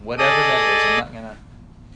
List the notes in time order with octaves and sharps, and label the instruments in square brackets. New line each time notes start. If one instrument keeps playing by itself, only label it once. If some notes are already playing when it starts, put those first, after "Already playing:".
[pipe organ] G#4 A4 D5 D#5 D#6